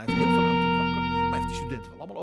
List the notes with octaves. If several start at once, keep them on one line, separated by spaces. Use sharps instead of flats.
F1 F3 B3 A#4